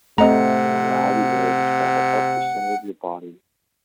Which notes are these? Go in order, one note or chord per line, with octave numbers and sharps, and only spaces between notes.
C3 A3 C4 D#5 F#5 A#5